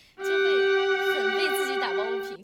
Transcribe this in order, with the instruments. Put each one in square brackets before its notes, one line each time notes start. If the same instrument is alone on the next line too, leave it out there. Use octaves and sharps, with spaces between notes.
[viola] G4 F#5